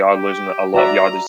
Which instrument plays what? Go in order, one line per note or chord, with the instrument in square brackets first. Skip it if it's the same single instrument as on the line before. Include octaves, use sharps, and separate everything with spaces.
[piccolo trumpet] G4
[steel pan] F#4 D5 E5 [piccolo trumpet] A#5